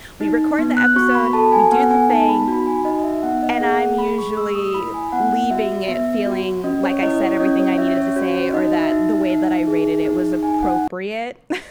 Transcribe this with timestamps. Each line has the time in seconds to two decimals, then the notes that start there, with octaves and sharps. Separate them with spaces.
0.21 D#4
0.59 B3
0.77 F#6
0.96 F#4 C#6
1.15 B5
1.33 A4 A5
1.52 G#5
1.72 B3 F#5
1.91 G#5
2.09 D#4 A5
2.29 B5
2.48 F#4 B5
2.67 G#5
2.85 D#4 D#5
3.04 E5
3.23 B3 F#5
3.43 D#5
3.61 G#4 F#5
3.98 G#4 B5
4.19 C#6
4.37 A3 E6
4.55 D#6
4.74 E4 B5
4.94 G#5
5.12 B3 F#5
5.50 F#4 E5
5.88 B3 E5
6.26 F#4
6.64 C#4 D#5
6.83 C#5
7.02 E4 D#5
7.22 C#5
7.39 C#4 D#5
7.60 C#5
7.77 C#4 E5
7.97 C#5
8.16 F#4 C#5
8.53 D#4 D#5
8.73 E5
8.92 D#4
9.30 D#4
9.67 G#4
10.05 D#4
10.43 D#4 G#5
10.63 F#5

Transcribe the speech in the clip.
We record the episode, we do the thing, and I'm usually leaving it feeling like I said everything I needed to say or that the way that I rated it was appropriate.